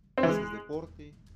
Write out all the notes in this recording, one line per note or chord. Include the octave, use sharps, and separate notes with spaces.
C4
E3
G#3